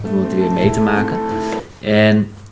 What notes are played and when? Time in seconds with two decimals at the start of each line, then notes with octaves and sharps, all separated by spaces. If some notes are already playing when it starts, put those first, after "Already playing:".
0.05 A3
0.24 C4
0.41 A4
0.59 E4
0.78 A3
0.96 C4
1.14 A4
1.32 E4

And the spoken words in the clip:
Of om het weer mee te maken. En